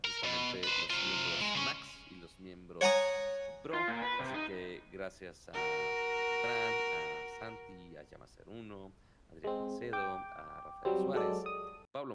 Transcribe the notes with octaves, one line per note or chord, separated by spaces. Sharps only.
A#4
B2
B4 C5
C3 F4
G#3
C#3 C#4
C#5 F#5 G#5 A#5 D#6
F4
A#2
B4
C3
D#4
F#4 A#4
G#3 C4
G5 D6
F#3 G3 C4
F#3 G#3 A4 D5
D#6